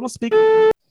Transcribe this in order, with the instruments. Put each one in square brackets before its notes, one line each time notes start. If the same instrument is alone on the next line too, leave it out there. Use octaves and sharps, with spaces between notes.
[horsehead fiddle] A4